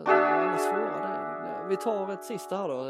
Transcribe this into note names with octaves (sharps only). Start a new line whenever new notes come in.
D4 F#4 G#4 E5